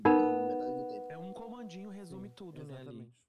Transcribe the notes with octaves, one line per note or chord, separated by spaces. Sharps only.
B3 D#4 A#4 B5